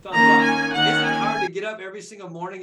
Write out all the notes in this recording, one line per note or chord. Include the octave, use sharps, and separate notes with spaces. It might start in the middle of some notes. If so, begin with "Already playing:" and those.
D#3 A#3 C#4 A#5
G#5
D#3 A#3 C#4 F#5
G#5